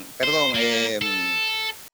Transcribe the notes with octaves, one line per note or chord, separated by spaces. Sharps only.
C5
A#3
A4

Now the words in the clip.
perdón, em,